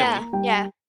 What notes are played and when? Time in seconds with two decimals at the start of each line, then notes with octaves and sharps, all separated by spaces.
0.01 A#3 A#5
0.33 G3 G5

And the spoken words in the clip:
Yeah, yeah.